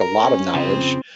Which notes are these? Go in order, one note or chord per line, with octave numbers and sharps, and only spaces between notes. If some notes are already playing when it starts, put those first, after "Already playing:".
Already playing: A#4
C#4
F2 C#3 F3 C4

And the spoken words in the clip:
a lot of knowledge